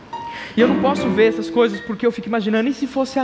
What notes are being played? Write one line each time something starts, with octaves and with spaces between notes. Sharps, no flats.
A#5
G2 F#3 G3 A3 D#4 E4
D#1 F#2 G3 C4 D5 D7
E3
A#6